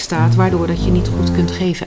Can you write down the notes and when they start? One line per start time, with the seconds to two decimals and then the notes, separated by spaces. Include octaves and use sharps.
0.13 A#2
0.44 F2
0.77 G#1
1.11 F2